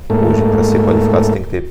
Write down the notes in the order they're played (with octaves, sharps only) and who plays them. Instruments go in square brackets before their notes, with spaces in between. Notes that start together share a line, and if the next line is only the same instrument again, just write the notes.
[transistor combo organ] G#2 A3 A#3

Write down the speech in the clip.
hoje, para ser qualificado, você tem que ter